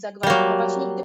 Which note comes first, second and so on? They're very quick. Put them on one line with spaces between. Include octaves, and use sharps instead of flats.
G3 A#3 F#3